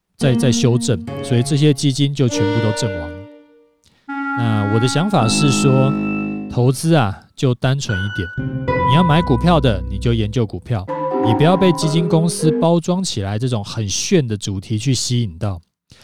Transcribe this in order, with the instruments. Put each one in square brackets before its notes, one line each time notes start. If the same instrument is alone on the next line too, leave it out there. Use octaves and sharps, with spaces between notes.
[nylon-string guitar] A#3
C#3
[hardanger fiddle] D4 A#4
[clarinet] C#4
[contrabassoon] G#1 [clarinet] E6
[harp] F#6
[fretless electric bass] C3 C4
[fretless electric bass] F2 C3 C4 [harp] B4
[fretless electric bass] B1
[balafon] D#3 D4 C5 A5 B5
C4 C#4 D#4 F#4 G4 F#5
C#4 D4 F#5 G5 A#5
D#3 B5
G3 F#4 G#4 D#5
B3 A#4 B4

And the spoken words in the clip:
在在修正，所以这些基金就全部都阵亡了。那我的想法是说。投资啊，就单纯一点。你要买股票的，你就研究股票，你不要被基金公司包装起来这种很炫的主题去吸引到。